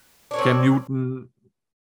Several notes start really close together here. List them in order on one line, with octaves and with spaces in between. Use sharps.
D4 C#5 A#4 C4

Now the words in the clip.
Cam Newton